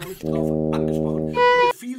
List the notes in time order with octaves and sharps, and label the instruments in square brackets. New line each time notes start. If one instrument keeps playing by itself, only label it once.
[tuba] D#2
[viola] B4